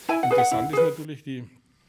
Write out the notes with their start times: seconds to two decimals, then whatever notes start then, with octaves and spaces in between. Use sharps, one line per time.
0.09 E4 G#5
0.23 F#5
0.31 G#4 B4
0.38 F#5
0.51 E4
0.73 G#4 B4